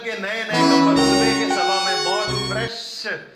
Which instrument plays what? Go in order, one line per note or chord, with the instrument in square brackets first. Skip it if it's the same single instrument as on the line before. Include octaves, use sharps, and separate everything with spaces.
[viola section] E3 E4 [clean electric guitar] B3 [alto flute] C#4 [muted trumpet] B4
[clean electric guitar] C#2 A#4 G5 [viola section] F#4 [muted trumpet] A#5
[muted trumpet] F#5 [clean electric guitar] G5
[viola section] F#4 [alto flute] G#4
[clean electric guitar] C2 C3 [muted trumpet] C#6